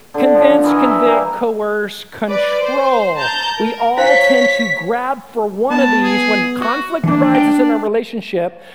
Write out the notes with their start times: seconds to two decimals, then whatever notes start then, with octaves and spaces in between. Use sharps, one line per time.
0.14 D3
0.34 F3
0.64 E3 E4 A#4 D#5
0.85 E5 G#5
1.05 G3 A#3 D#4
2.27 B4 D5
2.59 C5
3.15 A5 A#5 G6
3.59 A#4
3.97 E4 C5 C#5 F5 B6
5.70 B3 A5
6.04 G#4
6.61 F#4
7.04 E3 A#3 D4
7.35 G5